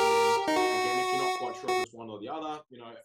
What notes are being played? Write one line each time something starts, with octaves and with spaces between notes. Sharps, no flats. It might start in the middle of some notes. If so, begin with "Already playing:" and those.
Already playing: G4 A#4
D#4
F#4
F#4